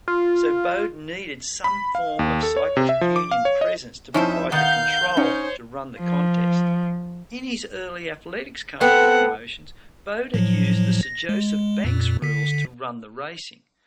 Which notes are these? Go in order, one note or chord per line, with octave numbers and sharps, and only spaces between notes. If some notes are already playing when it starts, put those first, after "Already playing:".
F4
B5
F5
D#2
A4
C#5
C3
E5
F3
D6
F5
C#5
D#5
F2 F3 C#4 D#4 E4 C5 E5
D#3 B3 F5 F#5 G6
C#4 D#4 C5 C#5
F3
B3 C4 A4 F#5
A2 F3 F#3
A#6
G#3
F2 A#2
D3 B6